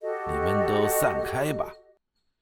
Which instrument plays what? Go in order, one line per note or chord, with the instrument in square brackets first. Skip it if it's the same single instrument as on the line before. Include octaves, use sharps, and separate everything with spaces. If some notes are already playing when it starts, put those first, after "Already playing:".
[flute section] F#4 G4 A4 D#5